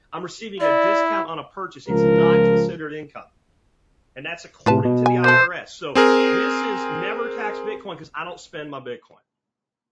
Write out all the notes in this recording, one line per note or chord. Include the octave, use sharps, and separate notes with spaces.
E4 D5
C#2 F3 A#4
A2 C3 F4 B4 A5
B2
G#5
A#3 A4 C5
C4 G#4 A#4